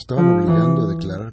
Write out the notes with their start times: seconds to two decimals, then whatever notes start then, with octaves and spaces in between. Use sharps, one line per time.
0.17 F3
0.47 E3